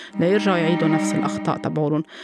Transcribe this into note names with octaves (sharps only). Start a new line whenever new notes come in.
G3 D#4